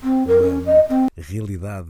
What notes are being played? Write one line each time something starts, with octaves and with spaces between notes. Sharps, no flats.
C4
A#4
C#4
D#5
C4